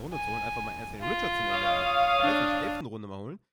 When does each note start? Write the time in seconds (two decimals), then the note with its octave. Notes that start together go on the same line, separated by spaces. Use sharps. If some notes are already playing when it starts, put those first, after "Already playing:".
0.13 G#5
1.01 F4
1.50 C#5 F5 D#6
2.20 D4